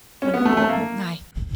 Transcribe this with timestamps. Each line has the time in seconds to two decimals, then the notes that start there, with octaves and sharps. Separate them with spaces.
0.22 C#4
0.34 B3
0.45 A3
0.57 A3
0.69 A#3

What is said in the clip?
mình đi bộ một ngày